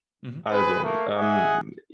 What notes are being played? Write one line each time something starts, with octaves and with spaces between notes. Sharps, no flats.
C4 G#4 B4
A3 A#3
G#4 D#5 E5 F#5 G#5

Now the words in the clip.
Mhm. Also, ähm,